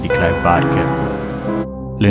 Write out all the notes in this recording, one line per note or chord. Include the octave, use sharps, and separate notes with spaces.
C#2 B4
C#3 E3 C#4
G#2
G#3 E4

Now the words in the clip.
di Clive Barker. Le